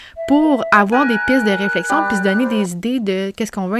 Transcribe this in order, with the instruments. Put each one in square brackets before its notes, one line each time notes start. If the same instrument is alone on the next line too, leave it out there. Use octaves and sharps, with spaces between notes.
[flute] E5
[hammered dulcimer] A#4 G#5 [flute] F#6
[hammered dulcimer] G3
[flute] C5